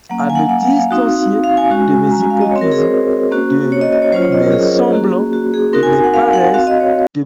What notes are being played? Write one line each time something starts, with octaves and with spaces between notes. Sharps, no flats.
F#3 A#3 C#4 F#5
F5
G#5
F#5
G#5
F#5
F5
C4 D#4 F#4
F5
G#5
G#3 C#4 F#4
A#5
G#5
F5
D#5
C4 F#4 C#5
A#4
G#4
C5
A#3 C#4 F#4
C#5
D#5
D#5
C#5
F#3 C#4 F4 C5
C#5
D#5
A#4
G#4
A#3 C#4 F#4
F#4
G#4
C4 D#4 F#4 A#4
G#5
G#5
F#5
F5
F#5
C4 F#4 F5
D#5
C#5